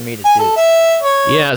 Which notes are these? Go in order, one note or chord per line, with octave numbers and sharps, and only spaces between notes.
G#5
A4
E5
C#5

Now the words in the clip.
me to do? Yeah,